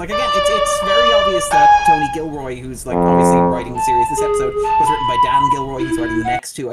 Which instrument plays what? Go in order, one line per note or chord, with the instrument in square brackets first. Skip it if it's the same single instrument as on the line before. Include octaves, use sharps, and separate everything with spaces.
[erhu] D5
D5
G#5
[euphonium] F2
[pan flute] A5
G#4
A5
B5
E4
E4
F#5